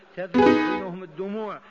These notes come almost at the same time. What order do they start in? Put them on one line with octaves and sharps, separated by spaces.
B3 G#4 B4 D#4